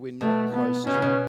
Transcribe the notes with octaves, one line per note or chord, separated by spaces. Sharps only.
B2 A3
B3
B2 C#4
C#3
B2